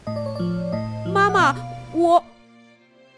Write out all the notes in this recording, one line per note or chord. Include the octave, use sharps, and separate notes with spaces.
A2 D#5
D5
C#5
F3 D5
A2 D#5
F3
F#5
B2 F5